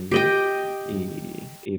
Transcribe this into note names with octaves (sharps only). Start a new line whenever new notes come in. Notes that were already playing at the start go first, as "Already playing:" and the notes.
G4 D#5 G5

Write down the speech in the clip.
niña. Y, uh. y,